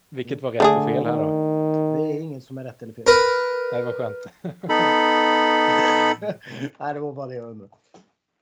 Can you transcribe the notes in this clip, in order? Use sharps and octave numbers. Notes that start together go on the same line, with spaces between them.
D3 A3 D4 G#4
D#3
A#4 B4
B3 D#4 A4 B5